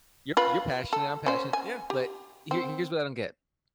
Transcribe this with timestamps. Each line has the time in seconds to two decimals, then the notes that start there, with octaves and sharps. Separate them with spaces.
0.37 F4 B4
0.93 A4
1.26 C#4 C5
1.53 G#5
1.90 G4
2.51 C4